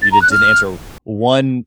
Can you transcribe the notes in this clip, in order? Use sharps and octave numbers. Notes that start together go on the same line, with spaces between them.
A6
A#5
F#6
F6